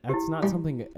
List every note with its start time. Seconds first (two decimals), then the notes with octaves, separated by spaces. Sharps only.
0.09 E4 G4
0.43 G3